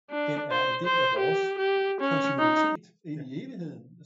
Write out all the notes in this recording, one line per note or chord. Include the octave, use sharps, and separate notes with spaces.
D4
C5
C5
G4
G4
C#4
D#4